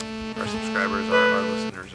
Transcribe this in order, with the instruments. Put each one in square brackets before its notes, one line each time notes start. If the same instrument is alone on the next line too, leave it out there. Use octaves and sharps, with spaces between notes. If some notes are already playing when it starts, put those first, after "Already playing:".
Already playing: [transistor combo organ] A3
A3
G#3
A3
[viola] B4